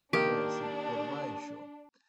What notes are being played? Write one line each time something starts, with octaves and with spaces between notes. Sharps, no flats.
D#3 A#3 D4 G4